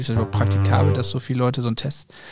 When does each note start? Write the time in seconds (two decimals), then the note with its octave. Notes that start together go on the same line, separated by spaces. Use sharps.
0.16 G2
0.34 G#2
0.39 G2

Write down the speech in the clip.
Ist das überhaupt praktikabel, dass so viele Leute so einen Test